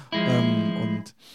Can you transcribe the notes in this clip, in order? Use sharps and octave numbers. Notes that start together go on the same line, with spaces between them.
F3 G#3 E4